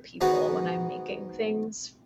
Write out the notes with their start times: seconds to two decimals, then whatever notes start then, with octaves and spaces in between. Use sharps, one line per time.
0.21 G#2 D#3 B3 F#4 B5